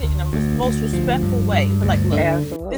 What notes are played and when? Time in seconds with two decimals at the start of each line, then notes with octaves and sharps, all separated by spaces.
0.03 D2
0.33 D2
0.63 D2
0.93 F3
1.23 G2
1.53 G2
1.83 D2
2.12 D3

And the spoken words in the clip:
it in the most respectful way. Be like, look, Absolutely.